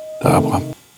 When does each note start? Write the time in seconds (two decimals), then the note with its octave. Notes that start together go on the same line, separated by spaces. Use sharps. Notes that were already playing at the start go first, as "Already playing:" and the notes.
Already playing: D#5
0.24 C3 D#3 A3